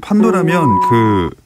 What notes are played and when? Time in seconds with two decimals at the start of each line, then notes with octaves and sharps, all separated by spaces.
0.20 F#3
0.50 B5